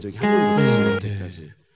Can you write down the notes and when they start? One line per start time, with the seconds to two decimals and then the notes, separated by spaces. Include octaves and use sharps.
0.23 G#3 G#4
0.58 A#4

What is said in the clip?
적이 한 번도 없었어요 예. 여태까지.